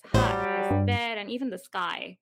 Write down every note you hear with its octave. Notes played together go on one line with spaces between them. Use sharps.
A1 A2 F#3 G3 C5
G2